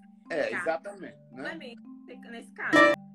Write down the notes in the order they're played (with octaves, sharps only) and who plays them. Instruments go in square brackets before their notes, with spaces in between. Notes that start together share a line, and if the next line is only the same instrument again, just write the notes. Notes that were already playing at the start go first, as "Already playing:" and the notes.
[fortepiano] E4 D5 [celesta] A#6